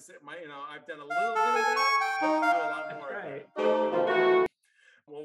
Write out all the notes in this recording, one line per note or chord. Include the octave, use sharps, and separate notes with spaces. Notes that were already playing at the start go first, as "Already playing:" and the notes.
F5
A4
G#5
C#6
G5
D#4
F5
A3 D#4 G4 C5 D#5
B2 D#3 F3
E3 A3 F#4